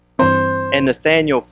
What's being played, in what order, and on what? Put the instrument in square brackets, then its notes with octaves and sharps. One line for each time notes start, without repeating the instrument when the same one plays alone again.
[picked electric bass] G2 E3 C4 [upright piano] C5